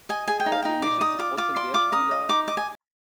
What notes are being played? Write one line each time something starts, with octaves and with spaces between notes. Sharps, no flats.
D#5 G#5
G#4 G#5
G5
D#4
F5
D#4 G5
D5 D6
D#4 D#6
F4 D6
F4 D6
D5 C6
F4 D6
A#4 D#6
D#5
D#4 D6
D#5 D6
G#5